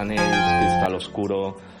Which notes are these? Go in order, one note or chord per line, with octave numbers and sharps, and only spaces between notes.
F3 G#5
G5
F2
G5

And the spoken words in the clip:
Anells, Cristal Oscuro,